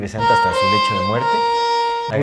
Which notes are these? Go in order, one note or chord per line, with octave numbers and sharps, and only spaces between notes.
A#4
C5
A#4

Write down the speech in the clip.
Besant hasta su lecho de muerte. Pues